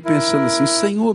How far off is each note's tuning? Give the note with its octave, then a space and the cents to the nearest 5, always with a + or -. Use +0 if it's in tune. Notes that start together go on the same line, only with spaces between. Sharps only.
E4 +15 A#4 +20